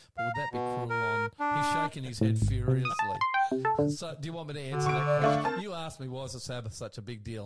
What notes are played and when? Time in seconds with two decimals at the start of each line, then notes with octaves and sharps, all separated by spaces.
0.18 F5
0.34 A#5
0.52 B2
0.90 A#4
1.40 D4
2.21 A2
2.42 G#1
2.68 C3
2.85 D#6
2.99 A5
3.21 C6
3.34 G5
3.52 C3
3.65 A4
3.79 D3
4.72 D3 F#4
4.86 C#6 D7
5.07 D5
5.22 A3 D4 F5 C#6
5.44 C4 A#4 A5